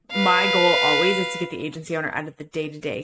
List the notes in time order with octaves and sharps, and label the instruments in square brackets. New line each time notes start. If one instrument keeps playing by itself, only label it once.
[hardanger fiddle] B4 F5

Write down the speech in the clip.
My goal always is to get the agency owner out of the day to day